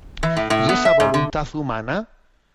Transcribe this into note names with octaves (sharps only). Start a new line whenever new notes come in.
E3
A2
A2
B3
E5
G#2
D3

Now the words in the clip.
Y esa voluntad humana,